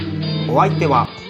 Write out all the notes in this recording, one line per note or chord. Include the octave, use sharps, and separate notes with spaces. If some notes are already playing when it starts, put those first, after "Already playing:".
Already playing: G2 D#3 E4